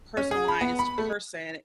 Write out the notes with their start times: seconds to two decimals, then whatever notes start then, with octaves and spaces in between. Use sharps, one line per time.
0.17 C#4
0.31 G#4
0.48 B5
0.61 B3
0.79 B5
0.98 A3